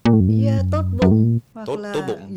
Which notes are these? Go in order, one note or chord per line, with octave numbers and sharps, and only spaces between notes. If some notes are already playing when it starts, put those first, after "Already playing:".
A#2
A2
F#2
A2
F#2
F#2
A2
A#2